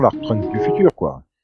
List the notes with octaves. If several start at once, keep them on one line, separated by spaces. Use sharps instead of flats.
C#3 D#4
E4
G#3
F#4
C#3 G#4